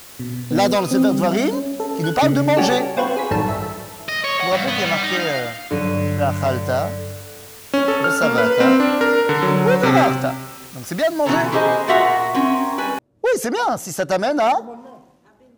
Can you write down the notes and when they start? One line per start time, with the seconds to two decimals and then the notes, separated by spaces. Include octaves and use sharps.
0.19 B2
0.51 B3
0.73 D#6
0.91 C4
1.10 G3
1.26 E5
1.53 C#4
1.80 A4
2.04 F#6
2.22 C#3
2.57 G3 C#4 D4 F#4 G4 A4
2.97 B3 C4 F4 F#4 B4 C#5
3.16 G#4 B6
3.31 A1 G2 D#3 F#3 A4 A5
3.49 E5
4.09 D#5
4.24 C#5
4.40 F#5
4.53 G2
4.68 B3
4.84 G3
5.03 D#4
5.20 F5
5.71 G2 D3 F#3 D#7
7.74 C#4
7.88 A4
8.04 F6
8.22 A#3
8.38 B4
8.60 C4
8.80 D4
9.01 A#4
9.29 D3
9.43 F#3
9.83 C3
11.26 B2 E3 F#3 C#4 A4 A#5
11.52 G4 G#4 C5 D#5 G#5
11.88 A#2 F4 F#4 A#4 E5 F#5
12.34 C4 C#4 A#4
12.78 G3 B4 G#5